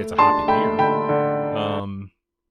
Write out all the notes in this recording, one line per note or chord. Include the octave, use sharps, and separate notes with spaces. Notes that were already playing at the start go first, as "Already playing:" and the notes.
Already playing: A3
D4 A5 C6
A3 G5 B5
D3 G5 B5
D3